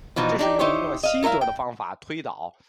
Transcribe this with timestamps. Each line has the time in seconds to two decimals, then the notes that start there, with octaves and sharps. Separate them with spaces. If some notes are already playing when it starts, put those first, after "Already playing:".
0.16 B2 E3 F3 D#4
0.39 D4 D#4 G4
0.59 D#4 E4 G4 C5 C#5
1.03 D#5 F5
1.23 E4 A#4 B4 E5 F5
1.41 G5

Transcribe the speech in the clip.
这是用一个西哲的方法推导